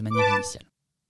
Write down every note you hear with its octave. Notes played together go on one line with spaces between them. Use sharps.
B4 A5 D6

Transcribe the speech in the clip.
manière initiale.